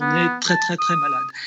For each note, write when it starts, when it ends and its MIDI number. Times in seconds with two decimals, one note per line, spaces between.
0.01 0.38 59
0.49 0.68 81
0.79 1.27 87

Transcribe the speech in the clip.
on est très très très malade.